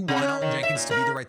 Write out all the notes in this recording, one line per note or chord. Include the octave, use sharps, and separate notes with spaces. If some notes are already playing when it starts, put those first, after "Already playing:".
C3
C#4
D#3
E5
A#2
A#4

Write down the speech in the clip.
want Elgton Jenkins to be the right